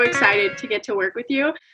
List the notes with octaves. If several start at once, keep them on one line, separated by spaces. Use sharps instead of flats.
F4
C#4
C5
C#5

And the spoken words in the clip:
excited to get to work with you.